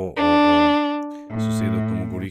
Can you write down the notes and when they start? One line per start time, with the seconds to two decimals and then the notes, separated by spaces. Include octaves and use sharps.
0.17 D4
1.30 A2